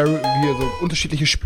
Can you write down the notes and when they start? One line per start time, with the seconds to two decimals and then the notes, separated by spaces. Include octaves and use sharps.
0.06 D#5
0.24 G#5
0.43 B4
0.61 B4